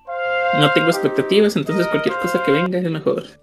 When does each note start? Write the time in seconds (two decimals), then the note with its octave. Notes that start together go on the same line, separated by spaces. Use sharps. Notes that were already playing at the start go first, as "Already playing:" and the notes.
0.08 C5 F5
0.88 C4 D#4 G4
1.67 A#4 D#5
2.07 C5 F5